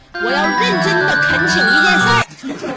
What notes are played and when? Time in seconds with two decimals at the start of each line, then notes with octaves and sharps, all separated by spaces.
0.14 F4 G6
0.29 G3 G#6
0.43 B3 B6
0.57 F#3 A#6
0.72 E3 A6
0.82 A3 G#6
0.91 G6
1.01 D3 F#6
1.15 D3 G6
1.29 E2
1.39 A6
1.44 F#3 G#6
1.58 G3 F#6
1.68 F6
1.73 G3 E6
1.86 F#3 D#6
2.01 A#2 D6